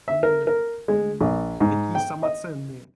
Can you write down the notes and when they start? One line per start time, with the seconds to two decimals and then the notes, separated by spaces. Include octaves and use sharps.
0.08 E5
0.23 A#4
0.47 A#4
0.88 G#3
1.20 A#1
1.60 G#2
1.95 G5
2.23 D#5